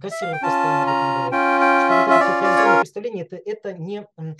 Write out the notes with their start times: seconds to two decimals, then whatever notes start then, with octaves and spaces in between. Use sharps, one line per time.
0.11 E5
0.21 F5
0.32 G5
0.42 C#4 F4 A5
0.87 A#5
1.31 C#4 F4 G5
1.61 G5
1.90 E5
2.10 E5
2.20 C#4 F4 D5
2.44 D5
2.57 C#5
2.65 A#4